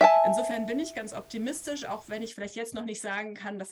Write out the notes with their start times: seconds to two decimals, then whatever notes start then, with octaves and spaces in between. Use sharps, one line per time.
0.01 E5 G#5 A5